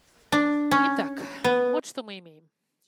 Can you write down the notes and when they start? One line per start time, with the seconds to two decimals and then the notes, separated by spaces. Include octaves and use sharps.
0.32 D4
0.71 C#4
1.44 B3